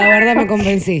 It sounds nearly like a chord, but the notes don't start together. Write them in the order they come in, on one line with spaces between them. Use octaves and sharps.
B6 E7 A6 D#7 C#7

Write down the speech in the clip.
la verdad me convencí.